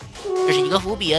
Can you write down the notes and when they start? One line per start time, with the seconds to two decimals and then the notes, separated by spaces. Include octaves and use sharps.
0.24 G#4
0.29 F#4